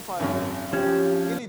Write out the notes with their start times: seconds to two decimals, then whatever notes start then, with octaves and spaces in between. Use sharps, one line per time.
0.20 G#1 F#2
0.73 F3 C#4 G4